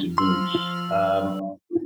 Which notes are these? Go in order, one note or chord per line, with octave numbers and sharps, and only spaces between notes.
F3 C6 E6 F6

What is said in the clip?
to do. Um,